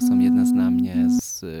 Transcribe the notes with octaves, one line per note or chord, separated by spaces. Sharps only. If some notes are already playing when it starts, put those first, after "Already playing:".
Already playing: B3
B3